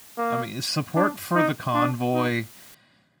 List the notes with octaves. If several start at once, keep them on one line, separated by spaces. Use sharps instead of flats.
A#3
D4
D#4
D4
D#4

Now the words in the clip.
I mean, support for the convoy,